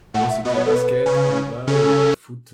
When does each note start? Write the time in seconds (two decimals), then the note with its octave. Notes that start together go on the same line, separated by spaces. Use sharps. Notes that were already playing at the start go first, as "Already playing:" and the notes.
0.14 A2 A3 F#5
0.30 E5
0.45 B2 B3 D#5
0.55 C#5
0.66 A4
0.75 B4
1.06 C#3 C#4
1.67 C#3 C#4 A4